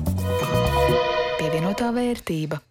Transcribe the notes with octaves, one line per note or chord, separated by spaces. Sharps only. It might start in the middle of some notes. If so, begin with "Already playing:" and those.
F4 B4 D#5